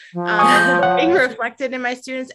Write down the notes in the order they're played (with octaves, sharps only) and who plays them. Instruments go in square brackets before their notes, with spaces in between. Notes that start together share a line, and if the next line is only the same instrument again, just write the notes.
[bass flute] F3
[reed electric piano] G#5 C#6 D#6
G6
C#5 F#5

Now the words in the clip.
um, and being reflected in my students.